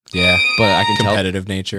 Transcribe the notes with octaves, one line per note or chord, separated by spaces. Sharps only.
D#6 D7
A#5